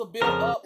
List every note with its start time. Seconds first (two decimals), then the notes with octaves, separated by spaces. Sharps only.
0.22 F2 C#3 F3 A#4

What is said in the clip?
are built up.